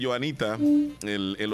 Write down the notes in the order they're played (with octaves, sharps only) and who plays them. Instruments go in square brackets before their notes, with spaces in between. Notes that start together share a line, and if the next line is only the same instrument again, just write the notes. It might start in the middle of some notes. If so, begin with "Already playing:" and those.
[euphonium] D4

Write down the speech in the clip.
Joanita, el, el